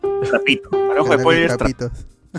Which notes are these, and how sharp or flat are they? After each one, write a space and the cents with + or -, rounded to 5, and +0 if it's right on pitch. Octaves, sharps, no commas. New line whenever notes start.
G4 +20
G4 +0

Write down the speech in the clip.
Trapito. De tra- trapitos.